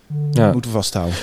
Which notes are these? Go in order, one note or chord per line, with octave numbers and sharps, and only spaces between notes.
D3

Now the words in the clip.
Ja. moeten we vasthouden.